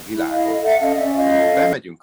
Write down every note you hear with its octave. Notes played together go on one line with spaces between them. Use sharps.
E4
E4 D#5 F5
A4
A4 E5 F#5
C#4 D#5 F5
C#4 D5 E5
F4 D#5 F5
A4
C#4